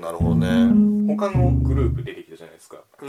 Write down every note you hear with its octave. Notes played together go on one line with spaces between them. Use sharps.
E2 A2 E3 A#3
A#3
G#3
D2 B2 C#4